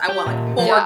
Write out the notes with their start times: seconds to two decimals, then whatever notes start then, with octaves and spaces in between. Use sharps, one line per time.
0.09 G4 G5
0.26 A#2
0.59 F3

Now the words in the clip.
I want like a four Yeah.